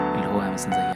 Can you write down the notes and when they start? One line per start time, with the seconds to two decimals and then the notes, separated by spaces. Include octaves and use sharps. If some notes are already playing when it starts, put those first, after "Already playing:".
Already playing: D2 D3 F#3 B3 A5
0.72 F#5